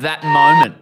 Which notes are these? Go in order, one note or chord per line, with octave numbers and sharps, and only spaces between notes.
A#5